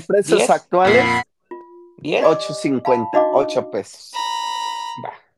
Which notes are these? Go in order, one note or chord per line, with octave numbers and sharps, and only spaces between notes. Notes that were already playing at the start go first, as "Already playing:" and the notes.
F2 A#2 F#5 B5 C7
F4
G4 D5 D#5 G#5 D6
F5 A5 B5
D4 D#4 F#4 D#5 F5 D6
A#5 B5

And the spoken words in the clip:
10, precios 10, actuales, 10, 8.50, 8 pesos. va,